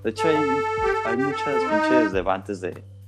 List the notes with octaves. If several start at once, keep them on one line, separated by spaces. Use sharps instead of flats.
A4
G4
A4
G4
G4
A4
C4
D#4